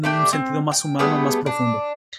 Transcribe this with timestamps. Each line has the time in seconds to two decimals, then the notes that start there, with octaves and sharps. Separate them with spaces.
0.04 A3 D4 G4
0.33 C4
0.72 G5
0.99 G3 A3 B3 G#4
1.46 D4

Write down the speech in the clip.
de un sentido más humano, más profundo.